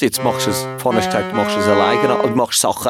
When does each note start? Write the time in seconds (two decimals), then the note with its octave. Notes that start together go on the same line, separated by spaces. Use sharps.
0.17 C3
0.91 F#3
1.33 G#3